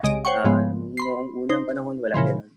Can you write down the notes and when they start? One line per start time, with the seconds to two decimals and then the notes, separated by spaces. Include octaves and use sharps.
0.03 C2 C#3 G#3 D#5 D7
0.25 C5 C#5 F#5 G5 C#6
0.44 G#2 C#3 F3 G#3 B3
0.97 B5 C6 C7
1.49 D#4 C5
2.14 A#2 C#3 E3 F3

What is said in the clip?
Uh, noong unang panahon, walang ganun.